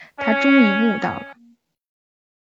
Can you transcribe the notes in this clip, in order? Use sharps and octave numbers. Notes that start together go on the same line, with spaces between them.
C#4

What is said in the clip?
他终于悟到了